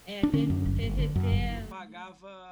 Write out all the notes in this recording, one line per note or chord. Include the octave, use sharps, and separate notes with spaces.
D4
D3 C#4
F#2
G1
G1
D3
F#2
G1